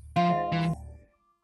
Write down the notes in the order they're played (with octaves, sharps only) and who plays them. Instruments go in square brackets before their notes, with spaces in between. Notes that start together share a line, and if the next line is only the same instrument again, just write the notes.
[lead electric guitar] F3 [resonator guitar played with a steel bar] F4
[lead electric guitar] E3